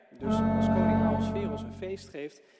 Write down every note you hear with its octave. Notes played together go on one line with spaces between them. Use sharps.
F#1 A3